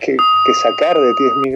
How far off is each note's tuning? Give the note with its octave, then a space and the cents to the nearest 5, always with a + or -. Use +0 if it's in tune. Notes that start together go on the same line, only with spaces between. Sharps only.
D#6 +15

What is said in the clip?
que, sacar de ti, es mi